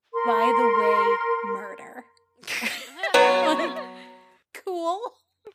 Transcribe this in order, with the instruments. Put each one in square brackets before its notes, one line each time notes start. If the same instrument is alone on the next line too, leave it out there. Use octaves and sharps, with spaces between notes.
[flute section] A#4 C6
[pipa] F#3 B3 C#5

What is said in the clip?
By the way, murder. Like, cool.